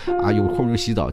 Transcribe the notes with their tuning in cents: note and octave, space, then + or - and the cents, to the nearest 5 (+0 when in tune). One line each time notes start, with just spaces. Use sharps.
F4 +20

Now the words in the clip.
啊有空就洗澡。